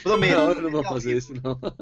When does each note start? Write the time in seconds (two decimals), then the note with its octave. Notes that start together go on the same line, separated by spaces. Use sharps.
0.14 A4
0.22 D#3
0.30 C#4
0.38 D4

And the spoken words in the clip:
Prometa. Não, eu não vou fazer isso, não.